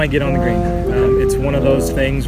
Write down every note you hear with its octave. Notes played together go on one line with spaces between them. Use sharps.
F3
G4
E2